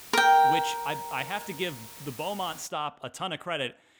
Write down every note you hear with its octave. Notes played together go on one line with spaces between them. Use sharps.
A#4 G5